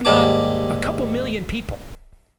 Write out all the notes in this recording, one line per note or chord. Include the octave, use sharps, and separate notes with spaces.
D#2 G#2 G3 A5 D6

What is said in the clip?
not a couple million people,